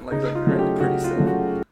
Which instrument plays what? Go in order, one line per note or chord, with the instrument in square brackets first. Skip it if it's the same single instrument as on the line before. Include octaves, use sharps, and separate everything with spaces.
[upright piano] C#3 [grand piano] D#4
[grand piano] F4
[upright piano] F#3 A3 C#4
[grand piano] G4
[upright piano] C#3 [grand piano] F#4
[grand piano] F4
[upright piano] F#3 A3 C#4
[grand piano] F#4